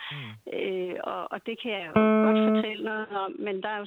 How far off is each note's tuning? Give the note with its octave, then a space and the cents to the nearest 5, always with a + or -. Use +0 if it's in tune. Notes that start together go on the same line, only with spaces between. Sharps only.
A3 -25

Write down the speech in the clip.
Mm. Øh, og, og det kan jeg jo godt fortælle noget om, men der er jo